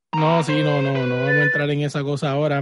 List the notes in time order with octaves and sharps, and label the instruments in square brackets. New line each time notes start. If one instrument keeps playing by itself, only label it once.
[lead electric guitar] B3 A#5
C5
B4
[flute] A6